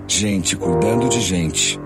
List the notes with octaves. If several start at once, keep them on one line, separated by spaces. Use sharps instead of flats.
D2 F4 G4 A#4